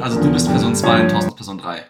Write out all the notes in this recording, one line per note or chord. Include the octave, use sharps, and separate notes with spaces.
E2 D3 F3 A#4
G2 D3 G3
G2 F3 C#5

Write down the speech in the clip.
Also du bist Person 2 und Thorsten ist Person 3.